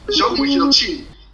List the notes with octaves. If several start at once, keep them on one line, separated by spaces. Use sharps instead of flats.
G#4
D#4
B4
F4
C#4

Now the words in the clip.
Zo moet je dat zien.